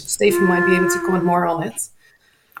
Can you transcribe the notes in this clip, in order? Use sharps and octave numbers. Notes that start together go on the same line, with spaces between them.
F4